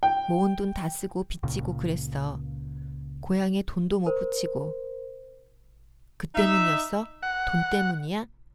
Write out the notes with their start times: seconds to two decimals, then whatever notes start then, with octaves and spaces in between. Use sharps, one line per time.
0.03 G5
1.43 C#2 A#2 C#3
4.06 A#4 C5
6.35 D#4 E5
7.23 F#5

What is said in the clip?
모은 돈다 쓰고 빚지고 그랬어. 고향에 돈도 못 붙이고. 그 때문이었어? 돈 때문이야?